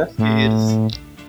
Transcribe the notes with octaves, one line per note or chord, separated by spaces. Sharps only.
A2